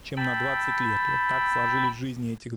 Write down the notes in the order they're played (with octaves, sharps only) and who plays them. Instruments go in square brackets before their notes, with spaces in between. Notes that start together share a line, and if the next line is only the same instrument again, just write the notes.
[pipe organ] G5 A5 B5 E6